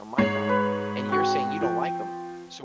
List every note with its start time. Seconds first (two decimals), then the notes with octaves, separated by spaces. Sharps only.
0.18 G#2 C#5 C7
0.49 B4
1.09 C4 F#4
1.61 F3 G5